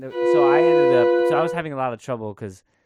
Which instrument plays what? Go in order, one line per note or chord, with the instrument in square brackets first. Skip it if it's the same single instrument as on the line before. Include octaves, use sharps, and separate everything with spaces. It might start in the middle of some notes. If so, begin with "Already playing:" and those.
[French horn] F4 [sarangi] B4